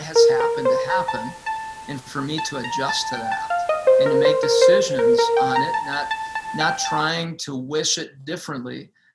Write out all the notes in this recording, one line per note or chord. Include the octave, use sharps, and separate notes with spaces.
A#4
A#4
C5
A#5
A5
A5
A5
A#5
A5
G5
A5
F5
D#5
C5
A#4
C5
A#4
C5
A#4
A#4
G5
A#5
A5
A5
A5
A5
G5
A5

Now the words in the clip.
has happened to happen and for me to adjust to that and to make decisions on it, not not trying to wish it differently,